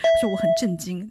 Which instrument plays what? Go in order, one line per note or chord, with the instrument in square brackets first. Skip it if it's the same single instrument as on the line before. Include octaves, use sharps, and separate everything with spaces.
[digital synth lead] E5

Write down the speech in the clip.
他说我很震惊。